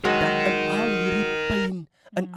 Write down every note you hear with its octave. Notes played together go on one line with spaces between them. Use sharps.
F#3 G#3 F#4 A#4 D#5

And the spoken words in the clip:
dat in al hierdie pyn, in mm.